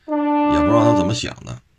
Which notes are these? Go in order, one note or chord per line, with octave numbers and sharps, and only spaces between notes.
D4